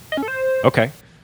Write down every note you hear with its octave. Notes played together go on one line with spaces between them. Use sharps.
D#5
C#4
A4
C5